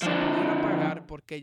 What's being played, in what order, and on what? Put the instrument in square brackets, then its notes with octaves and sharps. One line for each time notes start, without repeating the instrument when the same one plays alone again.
[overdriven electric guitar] D3 F3